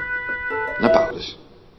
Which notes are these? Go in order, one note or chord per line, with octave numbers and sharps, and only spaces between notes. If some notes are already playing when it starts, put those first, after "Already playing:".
Already playing: B4
A4
D5
E5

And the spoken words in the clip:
Naar Paulus.